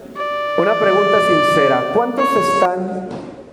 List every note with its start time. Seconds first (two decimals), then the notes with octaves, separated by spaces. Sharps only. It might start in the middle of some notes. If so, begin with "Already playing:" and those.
0.16 D5
2.17 C#5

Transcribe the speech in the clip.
una pregunta sincera. ¿Cuántos están